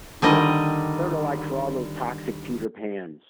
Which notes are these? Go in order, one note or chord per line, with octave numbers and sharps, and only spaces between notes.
D3 D#3 G3 D#5